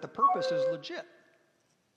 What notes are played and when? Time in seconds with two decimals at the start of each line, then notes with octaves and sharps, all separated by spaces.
0.20 C#6
0.27 F#5
0.34 C5